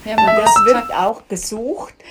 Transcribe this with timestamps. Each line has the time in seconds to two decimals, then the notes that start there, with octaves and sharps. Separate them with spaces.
0.18 A5
0.27 E5
0.37 D#6
0.47 A#5
0.56 E6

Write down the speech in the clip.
ja und das wird auch gesucht